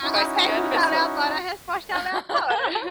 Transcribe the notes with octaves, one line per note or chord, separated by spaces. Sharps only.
C#4 D#4 E4 F#4